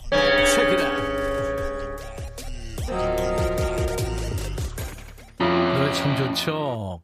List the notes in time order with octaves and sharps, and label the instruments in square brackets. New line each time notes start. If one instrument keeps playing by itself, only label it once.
[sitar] G2 C#3 C#4
[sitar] D#3 A#3 [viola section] F3 A#4 [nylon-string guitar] F#3 C4
[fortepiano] F2 [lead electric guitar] C#4 E4